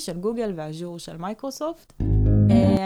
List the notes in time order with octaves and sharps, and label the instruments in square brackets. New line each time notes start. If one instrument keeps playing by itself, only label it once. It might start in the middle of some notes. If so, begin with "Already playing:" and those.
[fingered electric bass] G#1
G#2
A#3
G2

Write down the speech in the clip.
של גוגל ואז'ור של מייקרוסופט. אה,